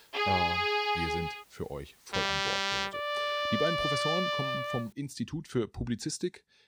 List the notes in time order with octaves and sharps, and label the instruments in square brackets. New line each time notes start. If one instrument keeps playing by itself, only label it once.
[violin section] G#4
[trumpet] G3
D5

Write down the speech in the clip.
äh, wir sind für euch voll an Bord hier heute. Die beiden Professoren kommen vom Institut für Publizistik